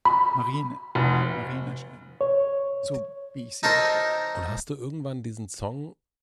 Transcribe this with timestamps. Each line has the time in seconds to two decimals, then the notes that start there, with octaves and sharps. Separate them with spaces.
0.05 B5
0.95 F1
2.21 C#5
3.63 D#4 A4 A#4 C5 C#5 A5